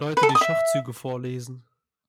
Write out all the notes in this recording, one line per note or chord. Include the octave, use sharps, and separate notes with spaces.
B4
A4
A5
D#6
E5